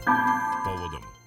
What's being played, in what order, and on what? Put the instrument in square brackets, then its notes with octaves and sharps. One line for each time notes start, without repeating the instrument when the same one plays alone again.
[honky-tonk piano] A5 B5 D6 G6 G#6